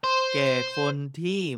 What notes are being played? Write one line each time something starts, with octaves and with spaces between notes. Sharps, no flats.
C5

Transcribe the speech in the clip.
แก่คนที่